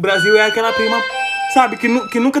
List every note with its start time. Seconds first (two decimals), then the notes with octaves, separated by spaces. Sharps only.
0.11 F#6
0.65 C5
1.10 G5 E7
1.68 E6